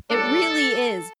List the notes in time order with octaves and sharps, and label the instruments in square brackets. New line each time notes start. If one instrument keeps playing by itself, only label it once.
[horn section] A2 G3 D4 A4